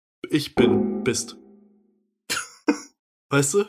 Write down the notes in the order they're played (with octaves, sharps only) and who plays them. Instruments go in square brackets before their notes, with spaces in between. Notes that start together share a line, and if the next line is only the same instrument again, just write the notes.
[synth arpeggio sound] G#3 A#3 C4 E4 F#4 G4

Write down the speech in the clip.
ich bin bist. Weißt du?